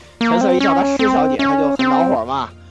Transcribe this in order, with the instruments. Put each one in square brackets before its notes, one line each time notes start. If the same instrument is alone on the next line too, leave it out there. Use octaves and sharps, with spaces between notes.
[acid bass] A#3
C4
C#4
C4
C#4
C4